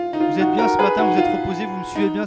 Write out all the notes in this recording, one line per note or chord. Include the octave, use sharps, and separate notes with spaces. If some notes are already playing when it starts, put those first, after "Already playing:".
Already playing: F4
D#4
F4
D#4 F#4
F#4 A#4
G#4 B4
D#4 F#4
F4
D#4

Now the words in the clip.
Vous êtes bien ce matin? Vous êtes reposé? Vous me suivez bien?